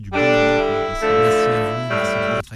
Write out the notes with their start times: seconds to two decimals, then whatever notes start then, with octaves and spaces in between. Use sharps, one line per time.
0.13 D3 G3 D4
0.57 E4
1.00 D3 F3 A3
1.45 E4
1.89 A2 G3